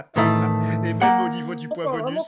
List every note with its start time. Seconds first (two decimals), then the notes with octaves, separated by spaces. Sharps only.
0.16 A2 D#3 E3 A3
1.02 A#3 F#5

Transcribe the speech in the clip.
Et même au niveau du poids Enfin, vraiment bonus.